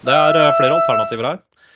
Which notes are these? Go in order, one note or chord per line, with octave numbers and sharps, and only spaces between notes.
E5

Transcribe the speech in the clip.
Det er eh, flere alternativer her.